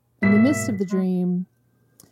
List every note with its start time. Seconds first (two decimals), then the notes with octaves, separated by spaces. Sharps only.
0.23 G#2 B2 A#3 E5 B6
0.90 G#3